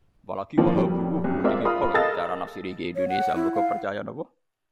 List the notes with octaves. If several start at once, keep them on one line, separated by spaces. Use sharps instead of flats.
D#3 F3 A#3 C4 D4
F2 F#3 G3
C2 F#2
G#3 C4 F4 A#4 D5 E5
F4 A#4 B5 D#6
A4 A#4 D#5 F5 E6 A6
C#5
F#5
E4
F5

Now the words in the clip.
Apalagi Wahabi, wah gue dingin pol ambek cara nafsiri ke Indonesia, mereka percaya napa?